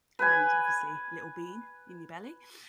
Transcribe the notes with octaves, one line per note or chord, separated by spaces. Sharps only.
B4 G#5